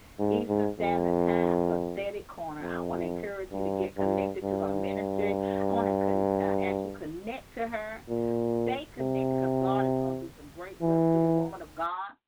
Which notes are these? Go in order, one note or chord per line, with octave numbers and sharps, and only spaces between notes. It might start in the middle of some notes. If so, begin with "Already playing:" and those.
G#2
G#2
F2
F2
G2
G2
G2
A#2
C3
E3